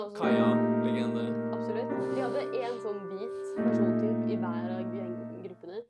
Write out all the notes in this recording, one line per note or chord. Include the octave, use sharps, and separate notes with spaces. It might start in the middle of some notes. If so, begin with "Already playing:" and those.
A#2 A3 D#4 G4 A#4
C3 G3 D4
A#2 A3 D#4